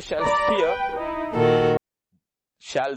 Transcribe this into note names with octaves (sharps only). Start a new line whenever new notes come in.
D5 A#5 B5
B4 G5
D#4 E4
A#2 D#3 F#4 A4